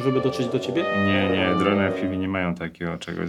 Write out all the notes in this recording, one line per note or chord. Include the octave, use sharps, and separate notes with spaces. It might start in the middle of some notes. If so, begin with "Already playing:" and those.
Already playing: D5
F2
F2
F#2
G2
D#5
C3
B2
A#2
A2
G#2 D5
G2
D#5
F#2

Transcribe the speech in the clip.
żeby dotrzeć do ciebie. Nie, nie, drony FPV nie mają takiego czegoś.